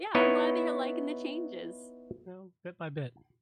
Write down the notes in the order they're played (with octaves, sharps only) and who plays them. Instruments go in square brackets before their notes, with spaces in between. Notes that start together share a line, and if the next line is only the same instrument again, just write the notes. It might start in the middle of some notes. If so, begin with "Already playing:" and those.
[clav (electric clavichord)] B3 D#4 E4 C#5 D#5